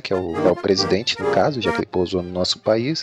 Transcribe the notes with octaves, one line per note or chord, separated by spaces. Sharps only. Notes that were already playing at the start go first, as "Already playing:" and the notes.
F4
G2 D#3 A#3 G#4
F4
F4
G2 D#3 A#3 G4
A#4
F2 C#3 G3 A#3 G#4
A#3 A#4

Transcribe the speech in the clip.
Que é o, é o presidente, no caso, já que ele pousou no nosso país,